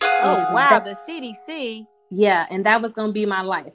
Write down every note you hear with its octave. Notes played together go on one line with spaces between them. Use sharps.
G#4 F5 F#5 D#6